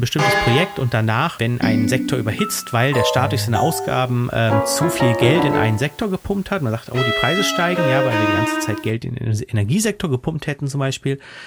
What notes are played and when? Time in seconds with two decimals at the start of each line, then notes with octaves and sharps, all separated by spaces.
0.18 E3 G3 G#3
1.62 F#3 B3 C#4 D4
2.39 E6
2.92 B4 C#5 D#5 A5 C6
3.17 G#2
3.55 G4 F5 F#5 A5
4.49 A#3 C#4 B4
4.81 E4 F4
4.99 A#3 C#4 A#4 D#5
5.21 A#2 D#3 A#3
5.35 D3 B4
5.50 A4 E5
6.95 G#4 E5
7.36 C#4
7.75 D#4 C5
8.10 D#4 E4